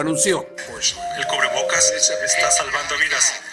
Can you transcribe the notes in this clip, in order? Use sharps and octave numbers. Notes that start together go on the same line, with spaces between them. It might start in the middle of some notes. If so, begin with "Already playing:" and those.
Already playing: C5
D5
F5
D#5
D5
C5
D#5
D#5
F5
D#5